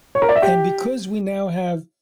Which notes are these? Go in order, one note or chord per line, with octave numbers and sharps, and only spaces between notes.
C#5
A#4
D5
E5
G4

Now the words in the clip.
And because we now have